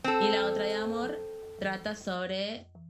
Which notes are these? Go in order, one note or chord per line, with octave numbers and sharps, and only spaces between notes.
C4 A4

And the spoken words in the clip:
Y la otra de amor trata sobre